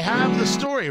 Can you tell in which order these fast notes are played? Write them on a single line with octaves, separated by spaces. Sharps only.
B3 G#3 D3 F#3 E3